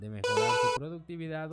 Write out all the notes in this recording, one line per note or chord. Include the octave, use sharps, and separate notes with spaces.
B4
A4
B4